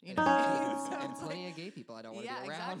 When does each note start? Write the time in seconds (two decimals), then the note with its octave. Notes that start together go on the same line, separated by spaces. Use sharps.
0.17 D#4
0.26 C#4